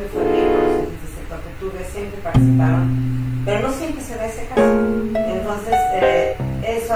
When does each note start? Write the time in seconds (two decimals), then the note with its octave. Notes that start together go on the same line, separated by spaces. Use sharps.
0.15 B3 D#4 F4 F#4 G#4 A4
2.34 B2 C4
4.57 A3 A#3 F4 G#4 A#4 C#5
5.15 E5
5.72 F#5
6.02 G4 C5 D#5
6.40 C2